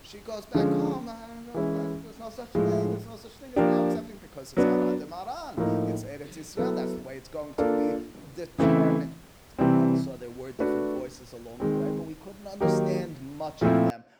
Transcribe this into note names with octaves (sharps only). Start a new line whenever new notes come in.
D3 F3 G#3 C#4
E3 G#3 C#4 E4
A2 F3 G#3
F3 A#3 D4 G4
F#3 B3 D4
A2 F3 A#3 D#4
F#3 B3 E4 A4
A#3 D4 F4 A4
C#3 E3 A3 C4 E4
C3 E3 G3 C4
A3 D4 F#4 B4
D#3 G#3 C4
D#3 F#3 A#3 D#4 G4
A#2 F3 A3 C4 E4